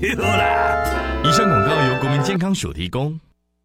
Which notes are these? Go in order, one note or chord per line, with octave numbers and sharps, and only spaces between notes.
G#3 A4 F5
F#3 A3 A#3 C4 E4 F4
G3 A3 D5 F5 E6
E2 D3 C4 G4 A5
D3
G2 C3 E3 F#3 C4